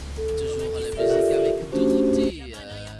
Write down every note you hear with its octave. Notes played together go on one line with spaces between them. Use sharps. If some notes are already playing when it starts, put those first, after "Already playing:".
A4
F4 G4 A4 A#4 D5 E5
A3 C#4 D4 F#4 G4 C5